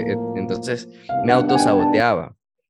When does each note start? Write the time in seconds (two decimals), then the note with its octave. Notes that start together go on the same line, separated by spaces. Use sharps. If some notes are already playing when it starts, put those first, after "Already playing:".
Already playing: A2 F3 A#3
1.09 C3 D#3 G3 B3 D4 F5
1.29 F#5
1.49 F#5
1.55 G#5
1.60 G5
1.79 A5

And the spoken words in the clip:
eh, entonces me autosaboteaba.